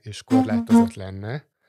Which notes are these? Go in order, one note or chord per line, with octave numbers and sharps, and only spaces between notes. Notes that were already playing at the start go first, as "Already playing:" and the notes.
C4
A#3
A#3